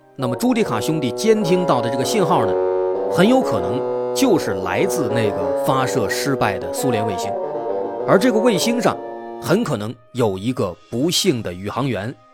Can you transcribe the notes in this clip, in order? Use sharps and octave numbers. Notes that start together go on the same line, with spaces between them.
F#3
A#2
A#2
B2
B2
C#3
B2
G2
F#2
G2
G2
E3
C#3
B2
F#2
G2
A#2
B2
C#3
D3
C#3
G2
B2
C#3
B3
A#3
A#3
G3
F#3
D3
A#2
G2
A#2
B2
B2
F#3
E3
D3
C#3
A#2